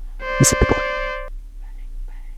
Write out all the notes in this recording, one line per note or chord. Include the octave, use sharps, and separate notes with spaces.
C5 D5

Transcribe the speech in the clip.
That's a big one.